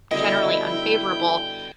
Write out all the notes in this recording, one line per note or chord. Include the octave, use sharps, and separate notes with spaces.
B2 D3 G3 E4 D#5 G5